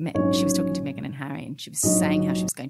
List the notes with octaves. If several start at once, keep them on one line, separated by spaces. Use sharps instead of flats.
A#1 G#2 F#3 C#4 C#5
A#1 G#2 F#3 D#5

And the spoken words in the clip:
She was talking to Meghan and Harry, and she was saying how she was going